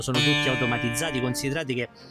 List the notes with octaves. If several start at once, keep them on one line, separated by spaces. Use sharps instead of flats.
D3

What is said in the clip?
sono tutti automatizzati considerate che